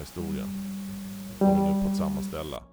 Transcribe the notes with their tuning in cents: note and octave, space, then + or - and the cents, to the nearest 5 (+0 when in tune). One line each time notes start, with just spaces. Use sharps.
G3 -5
G3 -5